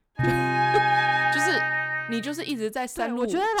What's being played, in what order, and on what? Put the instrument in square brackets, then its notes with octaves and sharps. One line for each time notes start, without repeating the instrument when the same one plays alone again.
[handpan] C3 F4 [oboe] D#4 [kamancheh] G#5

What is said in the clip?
就就是你就是一直在山路前